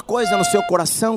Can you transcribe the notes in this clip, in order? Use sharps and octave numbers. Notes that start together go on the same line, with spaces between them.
F5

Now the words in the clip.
coisa no seu coração